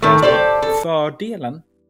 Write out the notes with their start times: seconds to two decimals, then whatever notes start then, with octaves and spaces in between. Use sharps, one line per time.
0.02 D#3 A3
0.22 G4 A4 C5 D5
0.62 A4